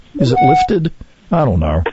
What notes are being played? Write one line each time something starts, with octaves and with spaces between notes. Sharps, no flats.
D4
C#5
E4
A#4
F#5